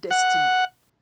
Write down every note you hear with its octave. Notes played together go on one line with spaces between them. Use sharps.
F#5